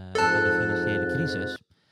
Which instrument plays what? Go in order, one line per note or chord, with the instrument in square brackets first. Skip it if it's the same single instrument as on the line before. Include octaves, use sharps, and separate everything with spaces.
[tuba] F2 [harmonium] G#2 [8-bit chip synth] A4 A5 [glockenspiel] F#6 A6